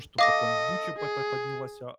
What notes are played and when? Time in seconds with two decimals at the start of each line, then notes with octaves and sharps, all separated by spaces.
0.19 A4 D#5 F5 D6 A#6
0.96 G#4